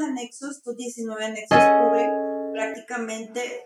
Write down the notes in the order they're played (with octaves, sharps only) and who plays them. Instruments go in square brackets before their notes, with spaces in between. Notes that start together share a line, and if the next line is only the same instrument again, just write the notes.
[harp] C#4 G#4 A4 D#5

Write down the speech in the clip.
anexos, estos 19 anexos cubren prácticamente